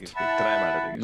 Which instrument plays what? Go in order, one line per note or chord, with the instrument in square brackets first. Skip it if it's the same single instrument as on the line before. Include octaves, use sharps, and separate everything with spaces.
[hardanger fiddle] E4 E5 [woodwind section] F#5 A5 B5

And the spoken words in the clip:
gespielt. Dreimal hat er gespielt.